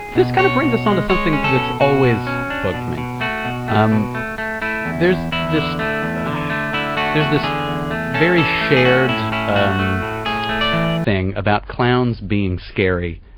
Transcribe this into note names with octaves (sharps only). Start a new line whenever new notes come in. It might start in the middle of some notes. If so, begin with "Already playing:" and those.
Already playing: G#4
B2
B2 C#5
B2
G#3
G#3 C#5
C#4
A4
B2
B2 F#4
B2
C#4
D4
B2
B2
A3 F#4
B2
A3
B2
A3
A3
A3 E4
E2
E2
E2 E4
D3
A3
E2
D3
A3
D3 E4
A3 F#4
E2 F#4
D3 G#4
E2
A3
C#4 A4
E3 A4
A3
G#4
C#4 F#4
A2 E4
C#4 E4
A3 F#4
A3
A2
A2 G#4
A3
D5
E3